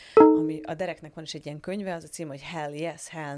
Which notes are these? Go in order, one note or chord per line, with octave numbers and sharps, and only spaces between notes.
D#4 A4